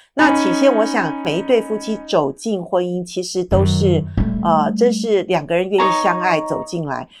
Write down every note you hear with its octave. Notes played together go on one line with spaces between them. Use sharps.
C#4 D#4 G#5 B5
F#2 D#3
G3 A3
D#4 C5 C#5 A#5